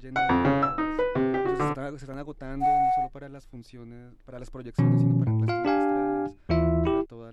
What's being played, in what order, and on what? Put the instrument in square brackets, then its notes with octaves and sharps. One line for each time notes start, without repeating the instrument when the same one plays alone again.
[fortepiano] F#5
F2
C#3
E6
D#4
B4
C3
G4
F#4
D3
[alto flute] F#5
[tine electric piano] B2 D#3 F3 C#4
A2
F4 F5
D4 G4 F5 G#5
D#2 E3 E4 F4 E5
E4 G4